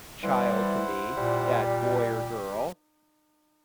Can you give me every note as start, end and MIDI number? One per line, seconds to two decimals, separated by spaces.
0.23 0.98 52
0.23 0.92 55
0.23 1.61 64
0.23 1.61 72
0.23 1.61 78
1.17 2.45 46
1.17 2.44 55
1.64 2.65 67